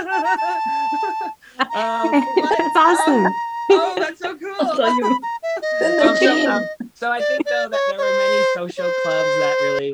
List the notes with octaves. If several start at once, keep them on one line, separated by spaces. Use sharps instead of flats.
A5
A#5
A5
A#5
B5
B5
A#5
E5
D#5
D5
D5
C#5
C#5
C5
C#5
C5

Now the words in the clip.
too. um, that's awesome. oh, that's so cool. Um, so, um, so, I think though that there were many social clubs that really